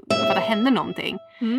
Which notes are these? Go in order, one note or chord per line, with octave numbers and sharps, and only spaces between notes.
E5